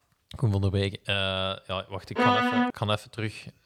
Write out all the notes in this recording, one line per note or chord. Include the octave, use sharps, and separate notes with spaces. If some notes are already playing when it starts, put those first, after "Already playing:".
B3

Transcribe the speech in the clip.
Koen van der Beek. Eh, ja, wacht, ik kan even, ik kan even terug...